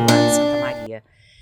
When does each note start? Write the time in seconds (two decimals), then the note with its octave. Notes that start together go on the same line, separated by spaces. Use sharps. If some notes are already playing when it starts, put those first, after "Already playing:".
Already playing: A#2
0.08 D4